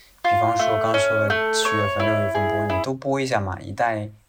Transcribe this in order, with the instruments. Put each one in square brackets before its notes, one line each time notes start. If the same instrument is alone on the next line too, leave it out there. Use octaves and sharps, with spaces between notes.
[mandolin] F4
A3
C#4
A3
C#5
E4
G#4
E4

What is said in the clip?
比方说刚说的七月份、六月份播，你都播一下嘛，一袋。